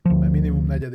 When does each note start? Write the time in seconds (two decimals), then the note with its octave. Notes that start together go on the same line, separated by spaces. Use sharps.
0.06 D2 F3